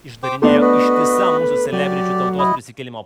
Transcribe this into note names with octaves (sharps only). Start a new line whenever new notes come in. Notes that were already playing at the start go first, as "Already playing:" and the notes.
C5 G5 D6
A3 B3 D4 G4 C6
F#4 B4 D#5
F#3 G4 D5
E4 D#5